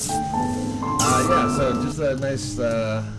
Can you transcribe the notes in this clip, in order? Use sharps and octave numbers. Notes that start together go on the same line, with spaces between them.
A3 G5
E2 A5
C4
D3 C6
E6
E2 D6
D6
E2 E6
E2 E6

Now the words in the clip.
Uh, yeah. So just a nice uh,